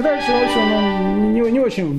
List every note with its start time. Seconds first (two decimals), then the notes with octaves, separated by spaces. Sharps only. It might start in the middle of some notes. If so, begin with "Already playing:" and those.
Already playing: D4 G4
0.18 G#5
0.49 B5